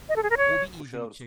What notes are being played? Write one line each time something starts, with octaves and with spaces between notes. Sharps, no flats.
D#5
A4
G#4
A#4
C#5